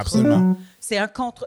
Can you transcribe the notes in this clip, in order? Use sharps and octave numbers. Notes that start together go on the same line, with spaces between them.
A3
D4
F#3